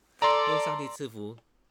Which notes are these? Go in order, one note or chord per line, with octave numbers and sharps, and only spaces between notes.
A4 D5 A#5 C6